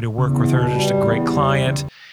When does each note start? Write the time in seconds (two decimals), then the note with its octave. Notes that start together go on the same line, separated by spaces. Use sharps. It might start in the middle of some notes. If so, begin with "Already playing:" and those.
0.18 E2 C#3
0.44 B2
0.70 G3
0.97 E2
1.23 G3
1.50 E2
1.67 C#3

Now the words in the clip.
to work with her. Just a great client